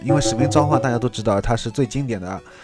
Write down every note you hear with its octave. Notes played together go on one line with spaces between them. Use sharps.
A2
A2
G#2
G#2
A2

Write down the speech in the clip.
因为《使命召唤》大家都知道，它是最经典的